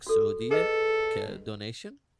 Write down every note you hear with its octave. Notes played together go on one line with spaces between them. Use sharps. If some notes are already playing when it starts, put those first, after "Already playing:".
F#4 A4
G#4 A4 B4 D#5